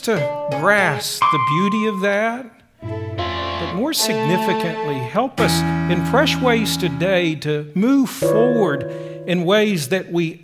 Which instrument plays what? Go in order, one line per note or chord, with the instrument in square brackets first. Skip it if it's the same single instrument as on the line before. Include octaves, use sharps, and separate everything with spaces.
[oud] D4
C#4
G#3
[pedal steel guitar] C6 D6
[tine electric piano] G2 A#2 [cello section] E4 A4
[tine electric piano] F2 [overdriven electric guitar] A3 C#4 [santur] F4 [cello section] C5 D5
[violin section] A3 A5
[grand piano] E2 [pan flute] C#4
[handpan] D#3 E4 F4 B4 C#5 D5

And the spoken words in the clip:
to grasp the beauty of that, but more significantly, help us in fresh ways today to move forward in ways that we